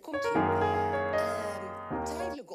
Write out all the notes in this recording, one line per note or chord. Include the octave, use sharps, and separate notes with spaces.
C#5
A#4
F#2 D#3 A#3 G#4
A#4
G#4
G#4
C#5
D#5
D#2 D#3 A#3
C#5